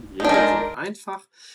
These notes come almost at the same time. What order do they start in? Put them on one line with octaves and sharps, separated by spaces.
D#4 D4 G#3 A#4